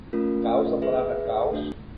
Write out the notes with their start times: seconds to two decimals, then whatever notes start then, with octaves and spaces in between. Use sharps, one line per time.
0.13 A3 C#4 F4 A#4
0.82 G#4 B4 E5
1.52 A3 D4 F#4